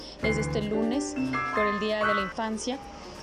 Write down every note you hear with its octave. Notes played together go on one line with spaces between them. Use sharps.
D2 E3 C7
D4 G4
C3 E7
D6 E6 G#6 C7
C6 D#6 A6 C7
C#6 D#6 E6 F#6 G6 B6